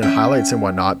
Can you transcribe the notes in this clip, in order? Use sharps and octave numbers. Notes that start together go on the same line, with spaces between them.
C#4 E5 G5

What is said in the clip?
in highlights and whatnot,